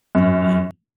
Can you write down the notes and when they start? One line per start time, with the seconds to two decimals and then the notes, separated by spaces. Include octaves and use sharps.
0.15 F#2